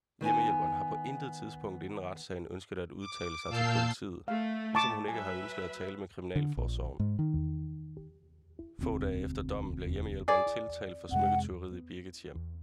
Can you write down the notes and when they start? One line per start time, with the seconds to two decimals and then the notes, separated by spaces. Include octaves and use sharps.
0.21 D#3 B3 G5 G#5
3.00 D6
3.49 A#2 F5 A5 E6 G6 C7
4.28 A3 F5
4.75 A5 C#6 D6
5.08 F#3 B4 E5 G#5
6.36 D3
6.57 A#1
6.99 G#2
7.19 D#3
8.79 E1 D2 C4
10.28 G#4 D5
11.12 F2 C3 G#3 F#5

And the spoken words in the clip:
Hjemmehjælperen har på intet tidspunkt inden retssagen ønsket at udtale sig til politiet, ligesom hun ikke har ønsket at tale med Kriminalforsorgen. Få dage efter dommen blev hjemmehjælperen tiltalt for smykketyveriet i Birgits hjem.